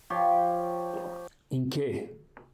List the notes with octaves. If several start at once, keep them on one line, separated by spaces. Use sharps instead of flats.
F3 G4 C#5 C6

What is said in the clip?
Em que?